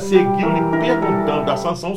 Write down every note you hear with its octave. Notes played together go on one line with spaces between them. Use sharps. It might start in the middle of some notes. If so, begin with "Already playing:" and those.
Already playing: G3
G3 G4
E3 A#4
E4 A#4
G3 A4